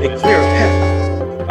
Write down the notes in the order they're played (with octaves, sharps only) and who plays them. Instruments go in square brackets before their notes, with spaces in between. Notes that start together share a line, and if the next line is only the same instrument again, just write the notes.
[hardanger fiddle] D4 [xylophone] A4 E5 [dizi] C#5 [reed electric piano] G#5